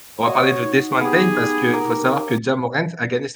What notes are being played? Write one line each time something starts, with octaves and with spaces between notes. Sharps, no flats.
F#4 C#5 D#5 D#6
D#4
B3 G4 G#4
A#4 D6